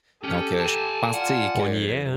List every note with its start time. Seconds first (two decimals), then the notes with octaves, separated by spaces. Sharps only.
0.24 C#4 G4 A4
0.60 G#5 A5
1.14 F4 D5 F#5